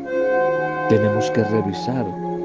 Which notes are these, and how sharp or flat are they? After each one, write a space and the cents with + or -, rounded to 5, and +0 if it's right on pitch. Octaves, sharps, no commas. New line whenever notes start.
C5 -20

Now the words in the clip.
Tenemos que revisar